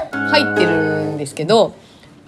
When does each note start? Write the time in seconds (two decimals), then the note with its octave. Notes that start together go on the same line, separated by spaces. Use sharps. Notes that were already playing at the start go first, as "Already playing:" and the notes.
0.13 G#2 C#4 F#5
0.56 D#4 G#4 A4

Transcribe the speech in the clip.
入ってるんですけど、